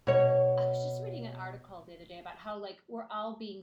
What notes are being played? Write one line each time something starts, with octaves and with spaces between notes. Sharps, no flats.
B2 C#5